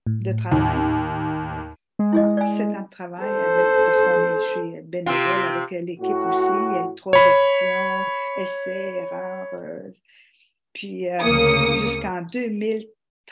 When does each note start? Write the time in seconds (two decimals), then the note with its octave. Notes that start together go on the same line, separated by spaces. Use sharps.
0.07 A2
0.51 D#2
1.99 G#3
2.13 E4 G#4 D#5
2.37 D5 G#5
3.21 A4 C5
5.06 C3 C4 F4
6.00 A2 F#4
7.13 C#5 B5
11.22 D2 C#3 A#3 D#6 C#7